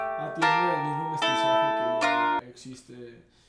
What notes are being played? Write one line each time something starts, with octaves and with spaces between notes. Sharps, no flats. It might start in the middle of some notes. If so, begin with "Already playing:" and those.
Already playing: A3 G4
G4 A#4 F5 A5
A3 E4 A4
D4 F4 A#4